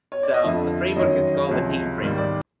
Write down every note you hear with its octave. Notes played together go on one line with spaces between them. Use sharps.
C#5
D5
D#5
F2 D3 F3 E5
F#2 D#3 F#3 D#5
C#2 C3 F3
G#2 D#3 G3
D5